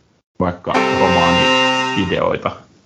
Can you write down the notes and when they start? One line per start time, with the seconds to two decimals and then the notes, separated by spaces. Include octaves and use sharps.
0.74 C3 G3 C4 A4 G5 A#5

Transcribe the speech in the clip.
vaikka romaani-ideoita